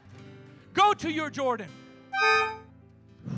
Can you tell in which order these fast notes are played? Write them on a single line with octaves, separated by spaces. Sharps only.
G5 D#6 A4